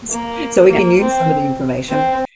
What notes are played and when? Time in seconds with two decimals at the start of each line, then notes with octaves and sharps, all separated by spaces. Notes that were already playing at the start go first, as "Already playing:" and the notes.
0.10 A#3
0.70 A#3
0.99 C4
1.88 C4